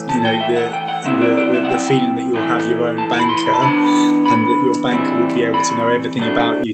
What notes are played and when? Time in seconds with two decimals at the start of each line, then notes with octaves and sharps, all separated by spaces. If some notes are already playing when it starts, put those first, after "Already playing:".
Already playing: E3 A3 E4
0.09 A5
0.25 G5
0.41 E5
0.56 F#5
0.73 G5
0.88 F#5
1.04 F#3 C4 E4 E5
1.22 D5
1.37 D5
1.54 E5
1.65 F#5
1.69 G5
2.34 A2 E3 A3 E4
2.98 A5
3.19 B5
3.29 C6
3.46 B5
3.54 A5
3.62 E3 B3 D4 B5
4.26 B5
4.90 E3 G3 C4 E4
5.54 B5
6.19 A2 F#3 A3 D4